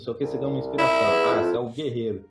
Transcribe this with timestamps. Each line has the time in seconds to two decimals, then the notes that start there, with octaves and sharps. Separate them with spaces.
0.22 C2
0.79 E4
1.03 E2
1.30 F2